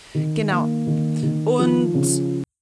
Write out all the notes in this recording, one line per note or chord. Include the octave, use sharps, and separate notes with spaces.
D#3
A#3
D#3
D#3
F3
C#3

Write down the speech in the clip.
Genau. Und,